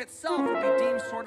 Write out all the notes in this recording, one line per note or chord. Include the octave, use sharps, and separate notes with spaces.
F4
C#4
A#4
E5
C5